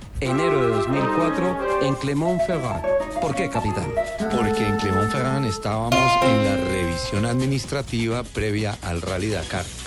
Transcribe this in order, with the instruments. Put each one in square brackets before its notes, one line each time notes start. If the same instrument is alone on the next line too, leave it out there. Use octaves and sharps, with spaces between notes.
[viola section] F4 G4 E5
G3 D#4 A4 C5 D#5
C#4
G4 C5 D5
[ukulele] E5
E5
E4
A5
C#5
D#4
F5
C#4
A5
G#4
A#4
E5
[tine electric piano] G#3 A3 F#5 [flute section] A4
[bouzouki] F4
C4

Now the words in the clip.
enero de 2004 en Clermont-Ferrand. ¿Por qué, capitán? Porque en Clermont-Ferrand estábamos en la revisión administrativa previa al Rally Dakar.